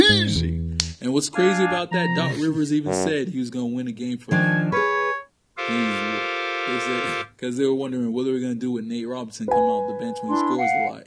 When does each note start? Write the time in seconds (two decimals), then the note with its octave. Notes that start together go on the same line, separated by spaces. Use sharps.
0.09 G#2
0.36 E2
1.35 D4 F5 G#5
1.91 F3 A#5
2.86 F#2
4.31 D#3 F3 D4 G#5
4.72 G#4 B4 C#5
5.57 F4 G4 A4 A#4 C5 F5
9.48 B4 G#5
10.29 D4 E4 C6
10.57 F5 F#5